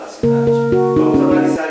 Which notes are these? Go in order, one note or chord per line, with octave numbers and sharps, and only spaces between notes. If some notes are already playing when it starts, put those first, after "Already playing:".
C#3 A#3 A#4
A#4
F#4
D#4
C#4
D#4